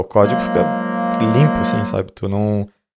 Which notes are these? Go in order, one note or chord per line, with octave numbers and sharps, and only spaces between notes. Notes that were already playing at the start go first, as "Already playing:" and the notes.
D#3 F3 F#3 G#3 A#3